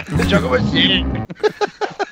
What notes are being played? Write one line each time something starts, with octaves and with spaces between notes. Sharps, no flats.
E2 F3 A#3 C#4
B1 A#2 D3 G#3
F#3 G3 C4 C#4
C2
A2